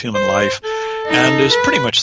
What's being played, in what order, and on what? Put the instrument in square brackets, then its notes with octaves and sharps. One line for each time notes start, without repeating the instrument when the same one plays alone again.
[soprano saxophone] C5
A4
[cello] D#4
B4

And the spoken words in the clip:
human life, and is pretty much